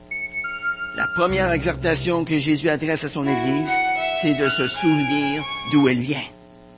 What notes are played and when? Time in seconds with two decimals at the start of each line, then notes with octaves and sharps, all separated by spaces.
0.11 C#7
0.44 F6
1.29 C2
3.23 E4 F#4
3.65 F#5 C#7
3.97 E5
4.43 F6 F#6
4.77 G#5 D7
5.41 C#6